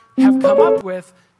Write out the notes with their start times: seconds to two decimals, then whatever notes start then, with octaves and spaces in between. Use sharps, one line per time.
0.18 C4
0.44 C#5
0.58 A4